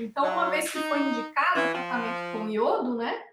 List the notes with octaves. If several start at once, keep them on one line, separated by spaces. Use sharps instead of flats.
F#3
D#4
E3
F3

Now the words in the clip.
Então, uma vez que foi indicado o tratamento com iodo, né?